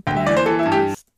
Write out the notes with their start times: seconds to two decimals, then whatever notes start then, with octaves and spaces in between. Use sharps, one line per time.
0.07 D2 G5
0.17 E5
0.27 E3 D5
0.37 C5
0.46 E3 A4
0.59 E4
0.65 G2
0.72 G4